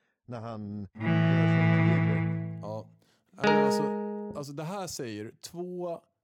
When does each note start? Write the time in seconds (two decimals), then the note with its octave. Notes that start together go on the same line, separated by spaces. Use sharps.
0.98 A2 E3
3.44 G#3 A#4